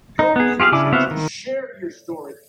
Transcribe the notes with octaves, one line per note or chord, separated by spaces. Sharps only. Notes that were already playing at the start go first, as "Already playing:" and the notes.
D#4
B3 G#4
F4 G4 G#4 F5
C#3 D4 E4 G#5 D6
B3 C4 F#4 E5 F5
D#3